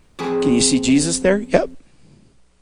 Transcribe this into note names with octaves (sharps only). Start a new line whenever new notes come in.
F2 C4 G#4 B4